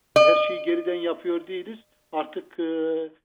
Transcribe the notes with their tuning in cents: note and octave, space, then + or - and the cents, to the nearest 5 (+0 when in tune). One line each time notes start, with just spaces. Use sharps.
D#5 -40